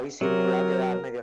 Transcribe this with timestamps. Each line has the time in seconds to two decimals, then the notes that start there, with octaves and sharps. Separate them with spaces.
0.21 C3 F#3 A#4